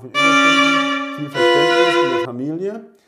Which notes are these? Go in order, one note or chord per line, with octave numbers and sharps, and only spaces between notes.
C#4 D5
F4 B4